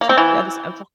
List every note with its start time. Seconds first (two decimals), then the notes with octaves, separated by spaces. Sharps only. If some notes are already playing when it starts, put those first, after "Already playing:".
0.01 A#3
0.09 C4
0.17 E3